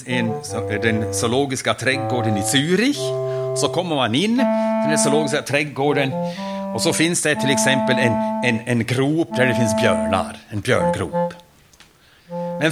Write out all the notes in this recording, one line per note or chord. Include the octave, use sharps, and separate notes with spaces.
F3
D3
G2
A2
C3
A3
D#3
F3
G3
A3
A3
F3
F3
F3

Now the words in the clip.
en, den zoologiska trädgården i Zürich. Så kommer man in till den zoologiska trädgården och så finns det till exempel en, en, en grop där det finns björnar, en björngrop. Men